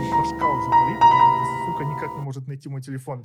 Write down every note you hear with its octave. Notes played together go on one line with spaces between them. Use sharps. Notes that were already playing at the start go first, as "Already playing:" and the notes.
Already playing: D2 C#3 E3 G3 C4 A#5
A#5
B5
A#5
A#5
B5
A#5